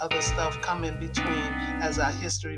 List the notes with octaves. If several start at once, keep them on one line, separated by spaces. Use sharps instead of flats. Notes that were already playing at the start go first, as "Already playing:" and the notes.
A4 B4 D#5 G5 A#5
B3 C4 D4 D#4 B4